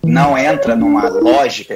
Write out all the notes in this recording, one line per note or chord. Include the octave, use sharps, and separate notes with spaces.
E3
E5
C#5
A#3
D4
A#4
E4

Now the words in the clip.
não entra numa lógica,